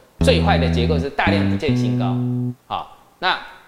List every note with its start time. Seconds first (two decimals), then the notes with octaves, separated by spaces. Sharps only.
0.21 E2
1.27 G2
1.68 B2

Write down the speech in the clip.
最坏的结构是大量不见新高，好，那